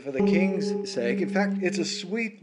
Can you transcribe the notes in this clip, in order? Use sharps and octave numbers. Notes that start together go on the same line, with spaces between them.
G3 G#4